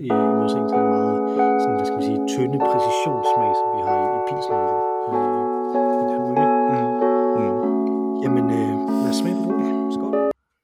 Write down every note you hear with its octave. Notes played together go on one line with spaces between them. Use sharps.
A3 C#4 G#4 B4 F#5
A3 C#4 G#4 B4 F#5
A3 C#4 G#4 B4 F#5
A3 C#4 G#4 B4 F#5
F#4 A4 D5 F#5 A5
F#4 A4 D5 F#5 A5
F#4 A4 D5 F#5 A5
F#4 A4 D5 F#5 A5
B3 F#4 A4 C#5 G#5
B3 F#4 A4 C#5 G#5
B3 F#4 A4 C#5 G#5
B3 F#4 A4 C#5 G#5
A3 C#4 F#4
A3 C#4 F#4
A3 C#4 F#4
A3 C#4 F#4
C#4 G#4 D5